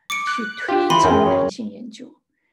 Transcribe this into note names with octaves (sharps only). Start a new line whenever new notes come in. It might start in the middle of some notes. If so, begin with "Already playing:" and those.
D6 C#7 D7
F#6
F4 G4
E3 B5 C6 D#7
F#2 G#4 A#4 G5
C#5